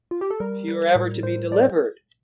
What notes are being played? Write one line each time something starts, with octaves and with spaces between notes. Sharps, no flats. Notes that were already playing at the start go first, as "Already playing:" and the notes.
F4
G4
A4
G3 A#4
G3
A2
A2 C5
G3 D5